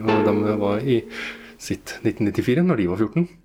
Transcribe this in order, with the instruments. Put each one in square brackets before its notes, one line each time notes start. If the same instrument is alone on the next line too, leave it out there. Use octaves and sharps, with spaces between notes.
[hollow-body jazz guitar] A#3 F4 G#4 A4 A5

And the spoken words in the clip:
og de var i sitt 1994, når de var 14.